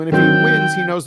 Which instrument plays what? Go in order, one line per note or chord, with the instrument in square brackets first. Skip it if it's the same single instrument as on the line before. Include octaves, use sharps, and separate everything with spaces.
[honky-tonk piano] D#3 F#3 C4 [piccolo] G5